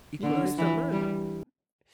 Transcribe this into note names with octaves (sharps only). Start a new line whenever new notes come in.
D3
E3
G3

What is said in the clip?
Y, con no eso- está mal.